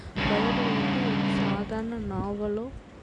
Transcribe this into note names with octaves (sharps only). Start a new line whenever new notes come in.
G2 C#3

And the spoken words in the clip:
பைபிள் வந்து ஒரு சாதாரண நாவலோ